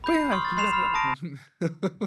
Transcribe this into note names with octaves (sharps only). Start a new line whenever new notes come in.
B5 G6 C7
C6 C#6 D#6 F6
A6
C6 F#6 C7 E7 F7
B5 F6
A5 A#5 D#6 A#6 D7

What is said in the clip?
păi hai, Hai să gata.